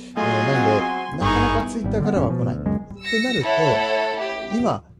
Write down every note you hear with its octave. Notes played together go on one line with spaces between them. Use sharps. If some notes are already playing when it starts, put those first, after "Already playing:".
F#3 A3 F4 G#4 D#5 G#5 C6
C4 F#5
G#1 G2 D#3 D#4 E4 G#4 C#6
G#1 G3
D3 G3 B3
E1 G2 C#4
B2 F3
D2
C#2 F#2 G#3
E6 A#6 C#7
E4 A4 C#5 F#5
G4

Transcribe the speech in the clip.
えーなんでなかなかツイッターからは来ない。ってなると今